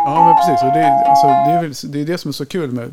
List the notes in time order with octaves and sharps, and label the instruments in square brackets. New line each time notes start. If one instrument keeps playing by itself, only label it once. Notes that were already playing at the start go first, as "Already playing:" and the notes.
Already playing: [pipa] E3
[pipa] C#4 [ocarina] A5 B5
[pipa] F4 [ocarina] F5
[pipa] A3
E3
C#4
F4